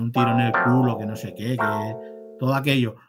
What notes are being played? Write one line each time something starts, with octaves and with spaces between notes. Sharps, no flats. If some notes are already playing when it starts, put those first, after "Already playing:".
G3 C4 E5
F3 F#3 A3 C4 A#4 D5
A3 F#4 A#4 C5 E5